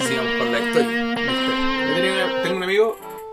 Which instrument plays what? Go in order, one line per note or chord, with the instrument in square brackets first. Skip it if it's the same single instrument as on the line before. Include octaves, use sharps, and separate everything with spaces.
[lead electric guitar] C4
A#3
A#3
C4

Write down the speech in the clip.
Sigamos con la historia. la historia. Yo tenía una- tengo un amigo.